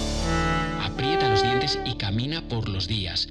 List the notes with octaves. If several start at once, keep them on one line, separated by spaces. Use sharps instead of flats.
E3
G4